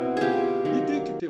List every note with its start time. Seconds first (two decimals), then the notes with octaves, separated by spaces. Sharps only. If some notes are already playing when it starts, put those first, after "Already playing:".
Already playing: B2 C4 E4 F#4
0.17 F4 G4 G#4
0.65 D#3 F#3 A#3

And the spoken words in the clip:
lá. E tem que ter